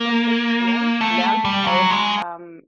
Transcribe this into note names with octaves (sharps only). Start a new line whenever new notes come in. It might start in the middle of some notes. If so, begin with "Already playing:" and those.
Already playing: A#3
A3
G3
F#3
G#3